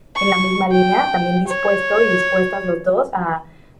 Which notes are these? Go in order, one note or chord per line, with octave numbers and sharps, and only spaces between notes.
C#6
G5
C#5